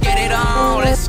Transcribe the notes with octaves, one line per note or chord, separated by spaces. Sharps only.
G#3 G4
G#3
C4
C4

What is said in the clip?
get it on, let's